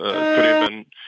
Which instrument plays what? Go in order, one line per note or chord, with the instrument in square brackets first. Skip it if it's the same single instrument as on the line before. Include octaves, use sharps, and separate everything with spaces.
[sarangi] D#4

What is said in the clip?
körében